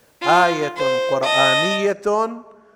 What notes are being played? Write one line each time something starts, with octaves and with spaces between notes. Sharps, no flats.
F4
C5
D#5 A5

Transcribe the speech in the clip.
آية قرآنية